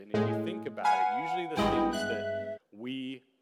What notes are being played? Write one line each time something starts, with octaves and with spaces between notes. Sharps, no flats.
A2 G#3
B4 F5 F#5 G#5
G#1 G2 G#3 B3 E4 D#5 G5
E5 F#6